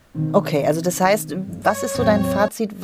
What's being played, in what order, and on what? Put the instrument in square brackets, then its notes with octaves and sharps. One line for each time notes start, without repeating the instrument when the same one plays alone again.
[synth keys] B2 D#3 C4
G2
[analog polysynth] C#5
[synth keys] E2 A2 F#3 [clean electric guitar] C4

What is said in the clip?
Okay, also das heißt, was ist so dein Fazit?